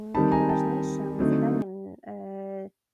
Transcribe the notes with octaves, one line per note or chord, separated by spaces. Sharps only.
D#3 G3 C4 D#4 A5 B5
G#5 A#5
G5 A5
D3 F#3 A3 C4 D#4